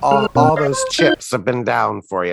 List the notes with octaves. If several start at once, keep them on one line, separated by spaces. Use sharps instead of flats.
G#3 A4 F6
B2 C#4 A#4
C#5 D#5 F5
C5
D#4 F4 G6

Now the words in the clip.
All all those chips have been down for you.